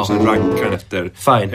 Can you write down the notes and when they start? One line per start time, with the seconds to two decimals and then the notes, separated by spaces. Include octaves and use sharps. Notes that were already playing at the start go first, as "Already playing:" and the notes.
0.09 G#2
0.19 A2 C#4
0.36 A3
0.41 F#2
0.51 B2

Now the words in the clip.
och sen rankar den efter, Fine.